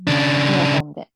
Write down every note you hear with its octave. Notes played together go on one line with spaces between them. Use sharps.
C#3 D4